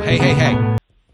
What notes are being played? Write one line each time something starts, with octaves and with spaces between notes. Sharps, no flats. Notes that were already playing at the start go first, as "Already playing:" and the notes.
Already playing: G#3
B2
C#3 B3
A2
B2
B3
A2